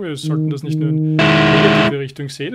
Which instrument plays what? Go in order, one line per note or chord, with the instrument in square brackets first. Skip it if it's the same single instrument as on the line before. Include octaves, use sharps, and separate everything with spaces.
[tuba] D#3
D#3
[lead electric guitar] G#3 E4